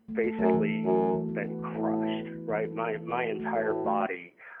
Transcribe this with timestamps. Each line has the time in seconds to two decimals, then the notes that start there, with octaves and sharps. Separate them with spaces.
0.08 A3
0.24 A4
0.39 F#2 A3
0.54 E3
0.69 E3
0.84 F#2 F#4
0.99 A3
1.14 E3
1.29 B3
1.44 B4
1.59 E3
1.74 A2 E4
1.89 B3
2.04 B4
2.19 B3
2.34 E3
2.49 E3
2.64 A4
2.79 B3
2.94 E3
3.09 B2 F#4
3.24 A3
3.39 A3
3.55 A2 B4
3.69 F#4
3.84 A3